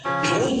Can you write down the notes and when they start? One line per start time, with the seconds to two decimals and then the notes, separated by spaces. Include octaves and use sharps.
0.05 C#3 F3 C#4
0.23 B2 D#3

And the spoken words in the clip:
که اون